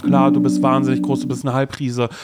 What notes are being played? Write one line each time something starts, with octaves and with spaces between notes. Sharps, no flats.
F3 F#3 B3 C#4 D4